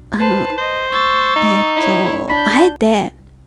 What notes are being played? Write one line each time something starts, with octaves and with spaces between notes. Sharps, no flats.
B4 C5 A5
C5 D#5
C#6 E6 A6
D#4
E4 C#5
D4 B5 G6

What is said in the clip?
あのえっ、ー、とあえて